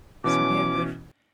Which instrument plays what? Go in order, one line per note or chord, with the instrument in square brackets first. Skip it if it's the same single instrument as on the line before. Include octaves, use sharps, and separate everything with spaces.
[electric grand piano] B2 E3 C#4 [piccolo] D6